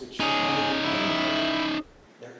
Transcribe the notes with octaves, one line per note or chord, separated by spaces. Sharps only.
C#4 D#4 G#4
E4